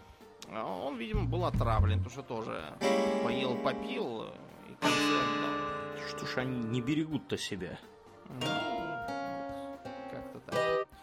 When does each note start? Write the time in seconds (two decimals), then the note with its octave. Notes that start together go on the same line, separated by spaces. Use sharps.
1.14 A#1 B3
1.54 D1
1.78 F#2
2.81 G3 G#3 A#3 C#4 E4
4.82 D3 G#3 D4
8.41 D#3 A#3 A#4 F5
8.56 E4 F4
9.08 C#4
9.85 C4 C#4
10.52 E3 E4 G4 B4 D#5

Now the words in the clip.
а он, видимо, был отравлен, потому что тоже поел, попил и концы отдал. Что ж они не берегут-то себя? Ну, вот, как-то так.